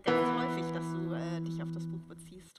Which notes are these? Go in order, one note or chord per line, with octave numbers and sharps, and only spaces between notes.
E3 B3